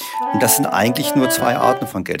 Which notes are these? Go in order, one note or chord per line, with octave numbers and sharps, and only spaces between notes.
B5
A5
B3
C#4 G5
A3 F#5
B3 E5
B3 C#5
D4 D5
E4 D5
F#4 C#5
G4